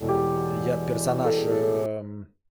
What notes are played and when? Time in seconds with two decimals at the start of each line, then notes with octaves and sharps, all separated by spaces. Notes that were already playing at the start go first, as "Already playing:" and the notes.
Already playing: E1 E2 B2 A4
0.09 G4
1.25 A4
1.38 G#4
1.51 A4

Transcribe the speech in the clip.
я персонаж э,